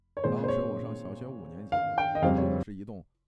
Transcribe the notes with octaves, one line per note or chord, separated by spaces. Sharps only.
C#5
A#2 G#3 C4 C5
C5
C#5
F5
G5
D#5
F2 C#3 G3 C4 F5
C#5